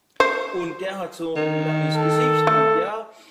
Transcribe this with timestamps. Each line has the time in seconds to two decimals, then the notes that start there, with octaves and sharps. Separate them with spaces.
0.20 C5
1.36 D#3
1.96 A4
2.47 A3